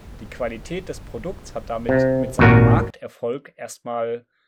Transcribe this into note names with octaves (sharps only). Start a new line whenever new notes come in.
C3
G#1 D#2 A#2 F#4 A#4